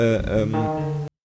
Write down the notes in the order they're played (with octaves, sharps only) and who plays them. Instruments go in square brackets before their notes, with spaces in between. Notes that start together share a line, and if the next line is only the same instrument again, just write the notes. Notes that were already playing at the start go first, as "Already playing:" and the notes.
[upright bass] D3
D3
D#3
D3